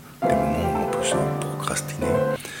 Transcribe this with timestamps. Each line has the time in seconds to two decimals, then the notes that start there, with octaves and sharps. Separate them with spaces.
0.22 C3 E3 A3 C4 F5
0.63 G4
0.75 A4
0.88 B4
1.00 C5
1.12 F2 D3 G3 D5
2.01 E2 D3 A3 C4 B4
2.14 C5